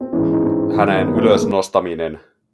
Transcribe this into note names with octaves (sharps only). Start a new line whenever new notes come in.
C4
G#2 E3 B3 C#4
D#4
C4 D4
G2 D#3 F#3
B3
A#3 C4
A3 B3
G#3 A#3
A#3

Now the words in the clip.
hänen ylösnostaminen,